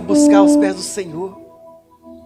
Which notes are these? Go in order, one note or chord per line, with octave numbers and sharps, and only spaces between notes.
D4